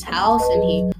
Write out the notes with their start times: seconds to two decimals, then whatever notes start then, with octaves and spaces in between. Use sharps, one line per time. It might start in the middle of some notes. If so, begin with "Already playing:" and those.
0.23 E2 A5 C#6
0.39 E2 B4 D#5
0.54 F#3 G#4
0.70 F#3